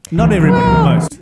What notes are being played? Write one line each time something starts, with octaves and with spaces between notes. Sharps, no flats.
C#2 E3
C#3 F#3
C#2 E3
C#3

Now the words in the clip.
Not everybody, Well, but most.